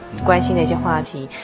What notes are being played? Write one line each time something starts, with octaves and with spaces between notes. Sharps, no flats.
F1 B3